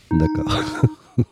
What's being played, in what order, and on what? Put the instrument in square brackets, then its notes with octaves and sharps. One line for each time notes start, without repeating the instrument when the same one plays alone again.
[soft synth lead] D#4